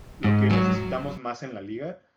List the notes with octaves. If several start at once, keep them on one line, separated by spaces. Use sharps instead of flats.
G#2
F#3